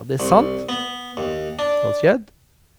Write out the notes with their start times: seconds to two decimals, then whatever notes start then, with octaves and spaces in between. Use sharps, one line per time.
0.20 C2
0.69 B3
1.17 D#2
1.59 D4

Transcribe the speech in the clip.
Det er sant. Det har skjedd.